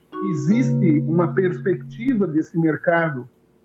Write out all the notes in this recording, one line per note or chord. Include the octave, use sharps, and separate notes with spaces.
D#4 F#4 C#6
C#3 A#3 B4